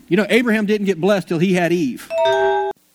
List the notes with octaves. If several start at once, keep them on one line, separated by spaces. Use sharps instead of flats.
E5
A#5
G4
G#5